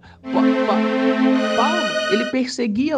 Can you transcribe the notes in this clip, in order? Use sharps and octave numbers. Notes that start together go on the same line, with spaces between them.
A3 C4
D#5 F#6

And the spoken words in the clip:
pa, pa, Paulo, ele perseguia